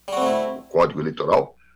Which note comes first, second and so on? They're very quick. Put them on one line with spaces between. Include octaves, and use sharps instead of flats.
G3 F#4 C4 A3 E4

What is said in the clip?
o Código Eleitoral,